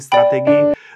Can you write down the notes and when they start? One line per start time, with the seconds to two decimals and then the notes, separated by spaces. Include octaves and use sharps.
0.12 D5 G5 B5
0.47 D4